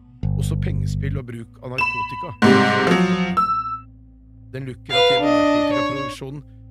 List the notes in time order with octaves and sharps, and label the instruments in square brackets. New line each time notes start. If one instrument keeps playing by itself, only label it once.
[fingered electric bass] G1
[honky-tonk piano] B5 E7
G#2 C3 G3
F3 F#3
E6
[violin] B4 F5
D4 D#5
C#5